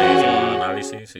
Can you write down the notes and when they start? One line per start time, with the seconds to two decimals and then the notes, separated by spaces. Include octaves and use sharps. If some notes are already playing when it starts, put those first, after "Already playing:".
Already playing: C#4 F#4 G#4 F#5